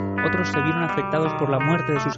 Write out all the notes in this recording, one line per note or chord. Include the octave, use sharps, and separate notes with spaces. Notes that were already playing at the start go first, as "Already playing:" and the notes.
Already playing: G2
B3
B3
G3
D#3
D#4
A3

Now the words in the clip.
otros se vieron afectados por la muerte de sus